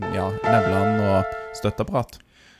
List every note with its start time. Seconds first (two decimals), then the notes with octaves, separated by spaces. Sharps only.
0.02 A4
0.44 A4 E5 F5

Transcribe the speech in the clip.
ja, Nevland og støtteapparat.